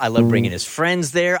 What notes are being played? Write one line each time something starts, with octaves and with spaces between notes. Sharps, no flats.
A#2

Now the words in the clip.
I love bringing his friends there.